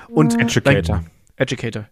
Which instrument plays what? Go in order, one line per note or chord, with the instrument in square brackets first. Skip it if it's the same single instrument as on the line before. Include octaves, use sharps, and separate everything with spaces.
[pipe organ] A#3
E2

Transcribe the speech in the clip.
Und Educator. Dann, Educator.